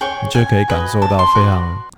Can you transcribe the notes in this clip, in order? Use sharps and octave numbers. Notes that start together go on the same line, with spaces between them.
G#4 C#5 G5
G#5
F#4 B4 D#5
A5
C6
F#4 B4 D5